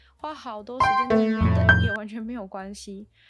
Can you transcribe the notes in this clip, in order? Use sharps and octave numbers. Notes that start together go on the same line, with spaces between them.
G5 C6
A3
F2 A2
G6